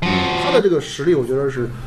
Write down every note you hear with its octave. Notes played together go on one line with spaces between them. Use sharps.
F3 F#4